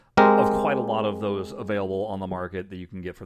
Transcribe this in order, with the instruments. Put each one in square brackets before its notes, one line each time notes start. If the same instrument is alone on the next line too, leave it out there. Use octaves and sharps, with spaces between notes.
[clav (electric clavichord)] G#3 C4 G4 A#4